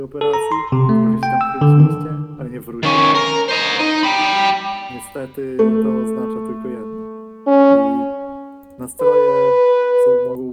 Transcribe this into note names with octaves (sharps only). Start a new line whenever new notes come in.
A4
A#5
C6
C3
A3
G5
E6
D3
D#3
D#3 C#4
A#4
C5 D#5
D#4
G5 B5
A3
C#4
B4